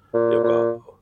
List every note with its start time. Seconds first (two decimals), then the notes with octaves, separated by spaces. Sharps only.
0.14 A#2
0.44 A#2